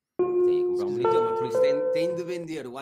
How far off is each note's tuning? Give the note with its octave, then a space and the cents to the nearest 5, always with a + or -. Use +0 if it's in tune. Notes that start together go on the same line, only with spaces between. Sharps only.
F4 +45
A4 +40
C5 -40